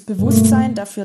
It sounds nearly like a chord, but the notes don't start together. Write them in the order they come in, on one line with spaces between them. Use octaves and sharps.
G2 B2 A#3 A3